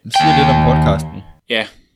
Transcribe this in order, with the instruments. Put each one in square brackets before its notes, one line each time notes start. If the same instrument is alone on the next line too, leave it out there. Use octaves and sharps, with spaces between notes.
[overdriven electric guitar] D#2 G5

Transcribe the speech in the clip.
Den siger lidt om podcasten. Ja,